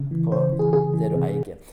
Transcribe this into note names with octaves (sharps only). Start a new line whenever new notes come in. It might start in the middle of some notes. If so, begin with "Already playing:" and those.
Already playing: C#3
E3
C#3 C5
E3
G#4
C#3 G#4
E3
C3